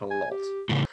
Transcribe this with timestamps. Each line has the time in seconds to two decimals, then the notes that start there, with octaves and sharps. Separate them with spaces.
0.11 G#5
0.31 G4
0.69 A2 C#3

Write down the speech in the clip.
a lot.